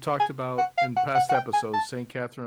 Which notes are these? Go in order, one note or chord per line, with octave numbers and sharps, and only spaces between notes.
G#5
F#5
F5
F#5
F#5
F#5
G5
G#5
A5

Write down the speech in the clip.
talked about in past episodes, St. Catherine